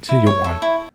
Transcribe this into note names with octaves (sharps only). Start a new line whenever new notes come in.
E4
C#5
A4
E4